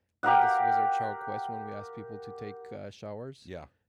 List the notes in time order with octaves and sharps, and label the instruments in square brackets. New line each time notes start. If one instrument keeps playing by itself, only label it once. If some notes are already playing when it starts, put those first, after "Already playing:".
[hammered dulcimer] G4 A#4 F5 F#5